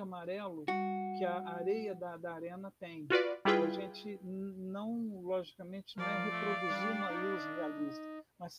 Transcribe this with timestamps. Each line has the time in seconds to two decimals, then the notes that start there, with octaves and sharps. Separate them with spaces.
0.68 G3 F#4
3.10 F4 F#4 B4 D5
3.45 G3 E4 F4 G#4 B4 G5
5.98 F3 A#4 D5 F5
6.31 A3
6.70 G3 D4
7.10 D#4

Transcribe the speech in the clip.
amarelo que a areia da, da arena tem, para a gente não, logicamente, não é reproduzir uma luz realista, mas